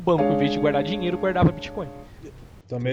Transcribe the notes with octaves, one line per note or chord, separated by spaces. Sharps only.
G#3 D4 C#5 F5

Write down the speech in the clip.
banco, em vez de guardar dinheiro, guardava Bitcoin. Também